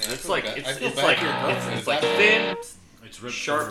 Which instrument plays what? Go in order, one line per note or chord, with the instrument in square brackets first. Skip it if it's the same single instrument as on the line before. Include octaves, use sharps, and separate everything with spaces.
[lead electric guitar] B1
[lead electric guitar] F#3 D4 [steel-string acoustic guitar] A#4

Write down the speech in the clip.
Yeah, I it's feel like bad- it's, I feel it's bad like for your girlfriend It's, it's at like that thin. It's ripped Sharp.